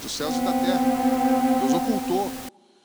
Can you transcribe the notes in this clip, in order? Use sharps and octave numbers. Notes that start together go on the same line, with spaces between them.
B3 C4